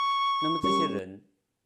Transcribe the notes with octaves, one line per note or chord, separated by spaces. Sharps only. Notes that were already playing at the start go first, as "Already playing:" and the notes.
Already playing: C#6
G3 C#4 G4 A#4 C#5 C#6